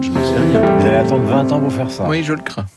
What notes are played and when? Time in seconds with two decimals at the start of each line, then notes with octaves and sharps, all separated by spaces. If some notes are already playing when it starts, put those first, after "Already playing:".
Already playing: C4
0.15 C3
0.27 E2
0.40 E3
0.54 A3
0.63 G3 C4
0.98 A2
1.33 C4